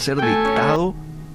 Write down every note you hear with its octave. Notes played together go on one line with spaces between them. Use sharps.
G5
A3 G#5
C#4